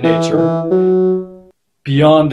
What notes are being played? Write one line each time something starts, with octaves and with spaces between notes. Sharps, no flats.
E3
D#3
E3
F#3